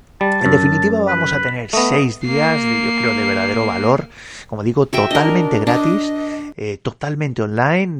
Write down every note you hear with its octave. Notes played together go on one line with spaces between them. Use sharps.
G3 A5
F#2
B4
A3 B3 D#5
A#3 C7
F#4 E5 G5
D4 A#4 D#5
D4 D#5